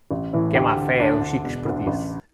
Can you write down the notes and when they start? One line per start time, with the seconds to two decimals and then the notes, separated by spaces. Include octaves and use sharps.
0.11 A1
0.33 A2 E3
0.55 D2 G4
0.77 D3
1.00 D2 D4
1.21 D3
1.44 E1
1.66 D2 D3
1.87 A1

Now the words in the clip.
que é má fé, é o chique expertise.